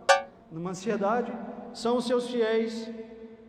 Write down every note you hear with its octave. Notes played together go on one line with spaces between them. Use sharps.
C#5 F#5 G5 A5 D6 G6